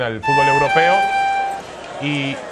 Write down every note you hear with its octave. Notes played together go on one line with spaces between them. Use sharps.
A5
G5
G5